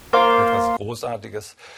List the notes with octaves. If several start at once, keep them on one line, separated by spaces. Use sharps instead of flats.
A#3 F4 C5 F5